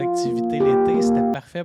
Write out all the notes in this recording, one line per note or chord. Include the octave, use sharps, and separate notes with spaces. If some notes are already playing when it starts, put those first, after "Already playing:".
Already playing: F4
A#3
A#3 G4
A#3